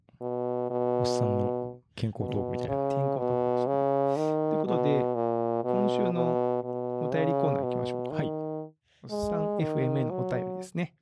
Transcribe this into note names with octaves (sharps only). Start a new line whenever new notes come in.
B2
B2
B2
C#3
B2
C#3
D#3
B2
A#2
B2
B2
B2
C#3
B2
D#3
G#3
D#3
F#3